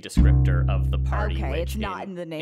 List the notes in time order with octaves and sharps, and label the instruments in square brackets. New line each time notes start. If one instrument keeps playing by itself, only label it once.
[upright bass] C2 D4